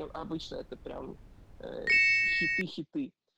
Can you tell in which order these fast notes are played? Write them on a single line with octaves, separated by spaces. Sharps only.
A#6 C#7 E7